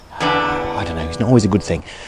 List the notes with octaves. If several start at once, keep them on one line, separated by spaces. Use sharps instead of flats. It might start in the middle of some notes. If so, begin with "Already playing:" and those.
E2 D3 B3 D4